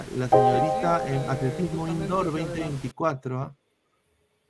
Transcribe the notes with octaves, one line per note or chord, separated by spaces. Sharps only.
G#4 C5 D#5 G5